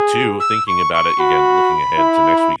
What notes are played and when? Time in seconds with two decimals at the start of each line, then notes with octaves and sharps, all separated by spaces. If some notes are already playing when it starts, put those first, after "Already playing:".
Already playing: G#4
0.40 E6
0.67 C#6
0.93 C#6
1.19 F#4 B5
1.98 E4